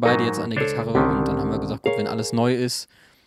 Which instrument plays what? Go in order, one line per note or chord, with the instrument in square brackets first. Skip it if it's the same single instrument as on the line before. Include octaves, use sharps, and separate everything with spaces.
[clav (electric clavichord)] G#2 F#3 D#4 [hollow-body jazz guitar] A#4 G5
[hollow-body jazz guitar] C#2 A4 [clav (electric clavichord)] D4 C5 C#5
[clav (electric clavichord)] C2 D3 D#3 [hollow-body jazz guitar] C4 C#4 G4
[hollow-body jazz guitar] G#4 A#4 C#5 [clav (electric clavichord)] F5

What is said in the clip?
beide jetzt an der Gitarre und dann haben wir gesagt, gut, wenn alles neu ist,